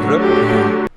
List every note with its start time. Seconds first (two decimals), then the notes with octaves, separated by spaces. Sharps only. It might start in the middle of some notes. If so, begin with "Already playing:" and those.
Already playing: D3 F#3 A3
0.20 G4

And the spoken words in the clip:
de druk op. Ja,